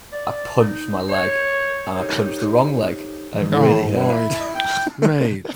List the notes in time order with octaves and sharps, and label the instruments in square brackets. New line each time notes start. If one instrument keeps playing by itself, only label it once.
[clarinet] D5
D#4
C#5
[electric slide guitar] D#4 G4 A4 A#4 C5 C#5
D#3 E3 A3
[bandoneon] E4
G5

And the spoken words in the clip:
I punched my leg and I punched the wrong leg. And really oh, hurt. Lloyd. Mate.